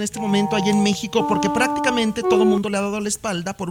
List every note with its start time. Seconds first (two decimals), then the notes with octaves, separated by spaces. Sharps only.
0.11 D#3
1.20 D4
2.24 F#4